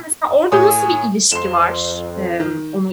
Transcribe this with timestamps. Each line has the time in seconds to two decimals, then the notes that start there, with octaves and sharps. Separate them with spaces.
0.52 A2 C#5 G#5 D#6
1.32 F2 C6 E7
2.40 D#3